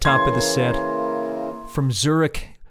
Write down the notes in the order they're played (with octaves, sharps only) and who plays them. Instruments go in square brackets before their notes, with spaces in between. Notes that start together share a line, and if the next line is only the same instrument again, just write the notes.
[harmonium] C#3 E3 A#3 [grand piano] C6 G#6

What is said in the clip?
top of the set, from Zurich,